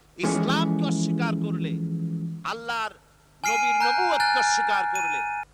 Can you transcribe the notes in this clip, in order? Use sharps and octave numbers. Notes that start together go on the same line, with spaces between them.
E3 F3 G#3 A3 C#4 G#4
G#5 F6 C7 D7 D#7
A#5 F#6 G6
G#5 F6 F#6 A6
D#7